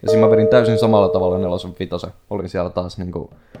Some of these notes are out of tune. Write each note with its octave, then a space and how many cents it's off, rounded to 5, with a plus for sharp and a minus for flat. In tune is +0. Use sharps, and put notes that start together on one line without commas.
A4 +25 D#5 +0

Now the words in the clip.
Ja siinä mä vedin täysin samalla tavalla nelosen vitosen. Olin siellä taas niinku